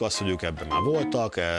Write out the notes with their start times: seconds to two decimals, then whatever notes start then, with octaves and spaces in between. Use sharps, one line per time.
0.14 C#3 G#3
0.57 F4 E5
0.71 D2 C6
0.94 D#2 A#3 B3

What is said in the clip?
az, hogy ők ebben már voltak,